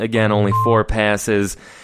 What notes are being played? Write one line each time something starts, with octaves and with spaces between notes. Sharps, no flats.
A2
C6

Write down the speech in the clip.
Again, only four passes,